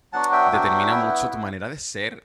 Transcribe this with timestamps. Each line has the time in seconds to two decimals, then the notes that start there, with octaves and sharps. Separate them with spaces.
0.13 F#3 B3 D4 F#4 F#5 A5
0.32 E5 G5
0.52 F#3 B3 D4 F#4
0.91 B3 E4